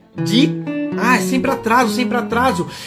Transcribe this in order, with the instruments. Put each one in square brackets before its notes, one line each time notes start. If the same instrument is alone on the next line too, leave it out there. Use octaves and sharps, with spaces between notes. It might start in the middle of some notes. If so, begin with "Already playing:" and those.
[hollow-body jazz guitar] E3
D4
F#3
A#4
G#3
F2
B5